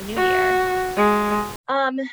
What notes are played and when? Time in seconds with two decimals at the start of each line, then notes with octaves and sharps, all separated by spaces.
0.17 F#4
0.97 G#3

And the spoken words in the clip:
new year. Um,